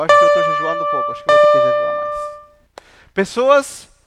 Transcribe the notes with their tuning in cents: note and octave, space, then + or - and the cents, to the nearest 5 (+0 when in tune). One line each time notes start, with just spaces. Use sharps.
D5 -10
D5 +15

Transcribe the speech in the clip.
acho que eu estou jejuando um pouco, acho que vou ter que jejuar mais. Pessoas